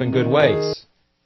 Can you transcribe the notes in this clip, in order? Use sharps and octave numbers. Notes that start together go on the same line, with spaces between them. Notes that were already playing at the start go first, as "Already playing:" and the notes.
Already playing: C3
D#3
D#3 G#4